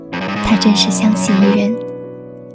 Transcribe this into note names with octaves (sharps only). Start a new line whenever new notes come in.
F2
F#2
G2
G#2
F#2
F2
F#2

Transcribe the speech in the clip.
它真是香气宜人。